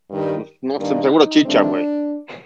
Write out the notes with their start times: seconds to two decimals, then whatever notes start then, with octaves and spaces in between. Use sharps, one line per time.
0.10 G2 D#3 G3
0.77 G2 D#3 A#3 D4 D#4
1.44 G2 D#3 A3 C4 D4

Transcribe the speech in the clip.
Pues no, seguro Chicha, güey.